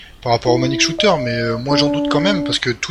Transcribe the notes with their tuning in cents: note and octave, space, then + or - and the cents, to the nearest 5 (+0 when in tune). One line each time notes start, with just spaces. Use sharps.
E4 +0
D#5 -30
D4 -25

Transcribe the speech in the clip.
par rapport au Manic Shooter, mais euh, moi j'en doute quand même, parce que tous